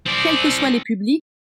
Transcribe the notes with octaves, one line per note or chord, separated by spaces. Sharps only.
C4 D5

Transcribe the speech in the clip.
quels que soient les publics